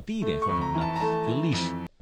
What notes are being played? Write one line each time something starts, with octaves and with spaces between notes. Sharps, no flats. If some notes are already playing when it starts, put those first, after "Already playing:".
A3
C#6
F2
A#5
E3
A5
A#5
A3 A5
E3
F2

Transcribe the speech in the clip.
第一点说什么呢？就历史，